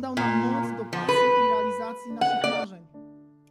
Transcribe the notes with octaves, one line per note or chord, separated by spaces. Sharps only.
A#2
F3
B4
F#5
D5